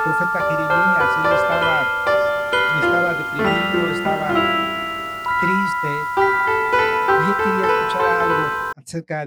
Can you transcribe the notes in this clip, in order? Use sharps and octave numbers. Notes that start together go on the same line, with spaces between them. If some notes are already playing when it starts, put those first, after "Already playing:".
Already playing: A4 A5 D6 F6 A6
D5
C5 A5 D6 F6 A6
B4
D5
C5
C5
B4 F6 C7 G7
D5
B4 F6 C7 G7
F4
A3
G3 E6 B6 F7
F3
G3
F4
E4 E6 B6 F7
B5 F6 B6
G4 B5 F6 B6
A4
B4
A4
G4 C6 E6 G6
A4
A4
B4
A4 C6 E6 G6
A4
B4